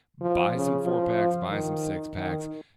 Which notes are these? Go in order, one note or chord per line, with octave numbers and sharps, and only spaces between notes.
F3
C#3
F3
D#3
D#3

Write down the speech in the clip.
Buy some four packs, buy some six packs